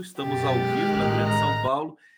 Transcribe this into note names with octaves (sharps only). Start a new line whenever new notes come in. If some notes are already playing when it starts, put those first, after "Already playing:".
F#2 B2 G4 A6
G#3 F6 F#6
A1 D#3
A#5